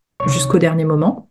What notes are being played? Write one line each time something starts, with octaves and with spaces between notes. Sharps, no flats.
C#2 C3 D#3 C#5 C#6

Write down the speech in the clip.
jusqu'au dernier moment.